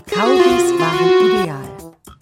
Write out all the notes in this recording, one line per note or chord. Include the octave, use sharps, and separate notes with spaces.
G#4
F#4
F4
F4
F#4